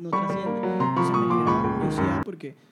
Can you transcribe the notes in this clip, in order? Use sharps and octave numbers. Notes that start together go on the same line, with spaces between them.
G3 B5 C#6
G3
A#3
F#3
C3 A#5 C6
F3 B5 C#6
A#2 C#6 D#6
A#2 C6 D6
C#2 B5 C#6
C#2
D#3
F#2